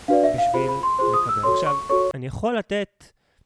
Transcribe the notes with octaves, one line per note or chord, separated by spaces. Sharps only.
D4 F#4 B4 D5 F5
E5
F5
F4 G#4 C5 B5
B5
C6
F4 G#4 C5 C6
D#6
E6
F#4 A4 C#5 C6
C#6
F#4 A4 C#5 C#6